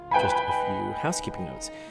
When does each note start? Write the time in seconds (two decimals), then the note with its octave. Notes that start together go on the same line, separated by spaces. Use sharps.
0.11 B4 G5 G#5 B5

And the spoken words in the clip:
just a few housekeeping notes.